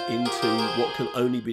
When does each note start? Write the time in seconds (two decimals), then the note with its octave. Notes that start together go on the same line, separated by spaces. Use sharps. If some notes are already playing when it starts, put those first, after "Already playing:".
Already playing: F4 C5
0.25 G4 G#4 A#4
0.42 A#4 C5
0.59 G#4 A#4 C5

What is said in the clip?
into what can only be